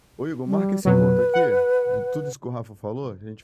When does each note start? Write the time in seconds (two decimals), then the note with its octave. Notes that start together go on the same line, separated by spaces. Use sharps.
0.47 G3
0.85 F2 B2 F#3 B4
1.34 F#5